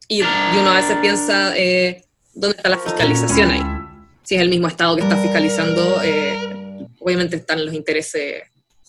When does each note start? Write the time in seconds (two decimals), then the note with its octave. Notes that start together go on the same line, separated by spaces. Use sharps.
0.22 D4 A#4
2.71 F3 A#4 C#6
2.86 D#4 A4
3.00 A#2 C#4 F#4 A#4
3.29 D2 G3 G#3 C#4 E4 F4
3.59 E5
5.01 G2 A#4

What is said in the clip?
Y, y uno a veces piensa, eh, ¿dónde está la fiscalización ahí? Si es el mismo Estado que está fiscalizando, eh, obviamente están los intereses,